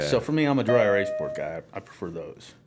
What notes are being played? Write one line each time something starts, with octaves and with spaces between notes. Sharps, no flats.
D#5